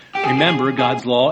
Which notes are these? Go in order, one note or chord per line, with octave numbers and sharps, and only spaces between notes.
G4
G#4
G#4
G#4